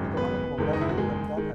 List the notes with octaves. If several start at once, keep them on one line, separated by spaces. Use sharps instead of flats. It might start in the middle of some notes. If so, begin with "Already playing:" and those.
Already playing: G#1 F#2 C#3 G#3
B3 B4
F#1 E2 D#3 G#3
D#4
E4
F#4
G#3 G#4
D#3 G#3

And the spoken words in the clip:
que tomarlo como grados de libertad a